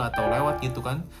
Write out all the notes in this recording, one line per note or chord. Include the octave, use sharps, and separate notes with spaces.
F4 D5 G5 G#5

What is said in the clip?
atau lewat gitu kan.